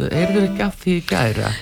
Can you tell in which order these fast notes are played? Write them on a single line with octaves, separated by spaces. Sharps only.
B4 A3 G4 E4 G3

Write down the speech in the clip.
Erður ekki af því gæra?